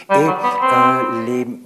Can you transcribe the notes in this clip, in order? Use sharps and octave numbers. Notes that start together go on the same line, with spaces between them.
G3
F#3
B3
C4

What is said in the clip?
et euh, les